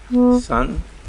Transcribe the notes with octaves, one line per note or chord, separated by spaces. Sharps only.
B3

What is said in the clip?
Son,